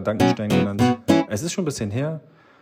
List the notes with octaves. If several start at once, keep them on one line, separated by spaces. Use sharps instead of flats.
B2 F#3 C#4 F#4
C#3 F#3 B3 E4
B2 B3 F#4
E3 C#4 E4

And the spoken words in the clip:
Dankenstein genannt. Es ist schon ein bisschen her.